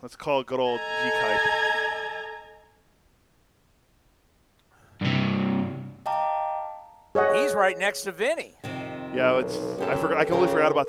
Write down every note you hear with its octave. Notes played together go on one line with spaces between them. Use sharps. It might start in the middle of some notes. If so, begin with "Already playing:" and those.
A4 D#5 G#5 A#5 G#6
G2 C3
D#5 F5 G5 A5 A#5 D6
G#4 C#5 D#5 F#5
F2 C3 D#3
B1
F#2 B3 G4 A4
C#3 F4 G4 A#4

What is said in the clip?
let's call good old G Kype. He's right next to Vinny. Yeah, it's I forgot. I completely forgot about